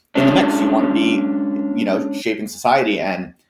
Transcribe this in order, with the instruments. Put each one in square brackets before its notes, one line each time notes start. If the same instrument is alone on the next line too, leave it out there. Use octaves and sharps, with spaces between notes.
[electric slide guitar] G#3 C#4 D4